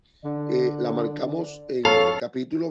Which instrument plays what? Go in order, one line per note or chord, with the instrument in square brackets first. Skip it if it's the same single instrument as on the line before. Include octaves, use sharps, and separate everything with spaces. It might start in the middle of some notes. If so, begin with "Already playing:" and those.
[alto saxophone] D3 [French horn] D5
[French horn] F2 [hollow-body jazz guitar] A4 [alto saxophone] C#5 [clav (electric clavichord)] F5